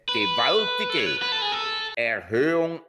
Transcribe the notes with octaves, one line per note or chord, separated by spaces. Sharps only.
B4
A4
C#5
B4
B4
A4
G#4
A4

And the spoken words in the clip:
gewaltige Erhöhung